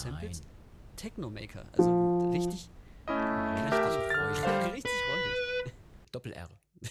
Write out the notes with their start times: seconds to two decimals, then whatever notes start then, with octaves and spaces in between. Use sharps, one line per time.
1.79 F3
3.08 A3 C#4 E4 D#5
3.72 G4 A#4 E5
4.10 D3 F6 A6
4.43 G3 C5 F5
4.85 B4